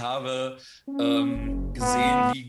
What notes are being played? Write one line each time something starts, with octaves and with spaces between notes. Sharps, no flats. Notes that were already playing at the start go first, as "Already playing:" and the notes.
C#4
F#1
A2 B3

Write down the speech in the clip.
habe ähm, gesehen, wie